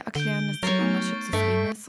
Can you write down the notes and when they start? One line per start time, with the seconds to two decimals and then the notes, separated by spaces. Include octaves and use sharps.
0.15 D3 G6 D7 G7
0.63 F#3 A#4 C#5 C#6 A6 C7
0.79 A3 B3 D#4
1.33 G2 A3 E5 B6 C#7 D7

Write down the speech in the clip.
erklären, dass die Mama schizophren ist.